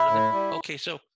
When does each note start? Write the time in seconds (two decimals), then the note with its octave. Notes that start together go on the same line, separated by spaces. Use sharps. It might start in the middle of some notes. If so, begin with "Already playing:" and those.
Already playing: E4
0.09 A2
0.32 G3